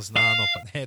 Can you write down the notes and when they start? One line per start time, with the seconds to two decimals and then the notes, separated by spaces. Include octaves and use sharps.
0.16 F5